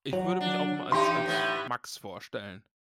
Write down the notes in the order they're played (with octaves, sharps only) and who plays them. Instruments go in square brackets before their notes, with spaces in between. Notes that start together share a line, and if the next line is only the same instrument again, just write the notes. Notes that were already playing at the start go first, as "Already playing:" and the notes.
[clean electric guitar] F#3
[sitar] D4
[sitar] E3 D#4 G4 [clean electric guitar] C6
[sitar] A2 B3